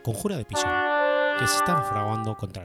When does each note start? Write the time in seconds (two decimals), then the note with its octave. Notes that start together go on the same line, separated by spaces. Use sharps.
0.55 D4 F#4
0.99 C5
1.33 G4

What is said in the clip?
conjura de Pisón, que se estaba fraguando contra